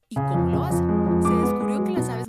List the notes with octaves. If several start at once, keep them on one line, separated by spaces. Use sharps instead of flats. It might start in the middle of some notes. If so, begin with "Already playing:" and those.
C#3
F2
C#3
F2
G#3
F2
G#3 D6
B3
G#3
F#3
B2